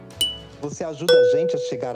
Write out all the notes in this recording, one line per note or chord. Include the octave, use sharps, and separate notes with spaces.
F#7
B4